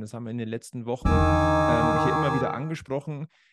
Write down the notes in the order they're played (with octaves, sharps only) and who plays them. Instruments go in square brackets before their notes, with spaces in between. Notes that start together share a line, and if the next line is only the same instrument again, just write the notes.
[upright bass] E2 D3 [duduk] D#3 [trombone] D#4 [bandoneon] G#5 D6 E6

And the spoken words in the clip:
Das haben wir in den letzten Wochen ähm, hier immer wieder angesprochen